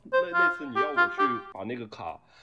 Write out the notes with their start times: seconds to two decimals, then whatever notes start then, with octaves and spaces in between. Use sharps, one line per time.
0.13 C5
0.34 F4
0.76 G4
0.97 F4
1.19 G4